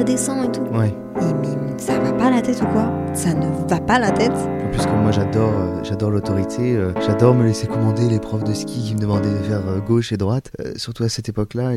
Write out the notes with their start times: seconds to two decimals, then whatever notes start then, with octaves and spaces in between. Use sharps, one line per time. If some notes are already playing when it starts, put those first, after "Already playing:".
Already playing: B2 G#3 C4 E4 G4
0.43 B2 G#3 C4 E4 G4
1.15 B2 G#3 C4 E4 G4
1.88 B2 G#3 C4 E4 G4
2.61 F2 D3 G3 C4 F4
3.33 F2 D3 G3 C4 F4
4.06 F2 D3 G3 C4 F4
4.78 F2 D3 G3 C4 F4
5.51 A3 C#4 E4
6.23 A3 C#4 E4
6.96 A3 C#4 E4
7.69 A3 C#4 E4
8.41 D#3 G#3 C#4
9.13 D#3 G#3 C#4